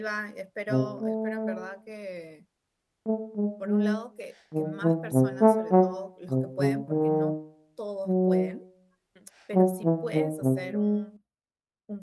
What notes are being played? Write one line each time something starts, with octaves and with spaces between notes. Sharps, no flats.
C3
A3
A3
G#3
G#3
D#3
E3
C3
A3
F#3
C3
C#3
D#3
F#3
F#3
E3
D#3
C3
G#3